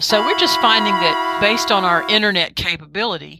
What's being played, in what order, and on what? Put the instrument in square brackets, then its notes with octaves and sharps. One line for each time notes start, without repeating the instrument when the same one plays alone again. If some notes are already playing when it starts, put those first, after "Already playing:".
[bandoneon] E4 F#4 F5 [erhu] B5